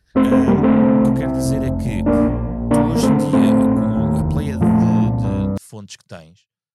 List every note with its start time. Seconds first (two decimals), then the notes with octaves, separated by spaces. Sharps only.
0.15 F1 A3 C4
0.31 A3 C4
0.37 F1
0.48 G3 A#3
0.58 D3
0.63 A3 C4
0.80 C3
1.01 C2
1.23 C3
1.44 F1
1.65 F1
1.85 F1
2.06 A#1 A#3 D4
2.28 A#1
2.49 A#1
2.71 D3 A#3 D4
2.91 A1 A#3
3.03 A3 C4
3.12 D3
3.33 A2 A3 C4
3.55 A#1
3.77 A2
3.97 D#2
4.19 F1
4.41 F1
4.61 A#2 F3 A3
4.82 A#2
5.04 C2
5.24 G2